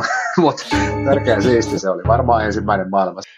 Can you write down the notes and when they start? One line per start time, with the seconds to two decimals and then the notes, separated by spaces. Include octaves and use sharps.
0.70 D2 G#2 D4 G#4 A5 C#7
2.05 E2 B2